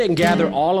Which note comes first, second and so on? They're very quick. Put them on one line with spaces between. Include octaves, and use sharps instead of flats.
C4 G#3 F#3 D3